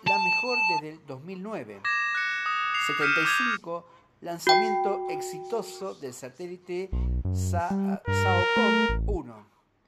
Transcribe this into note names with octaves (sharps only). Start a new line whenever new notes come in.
A5
D6 G#6 A#6 E7
F#6 C#7
D#6
C7 F7
F6 G6 B6 C#7 D#7 E7
D6 G6 G#6 F7
F#4 G5
B1
F#2
G3
G2 A#4
A3
A1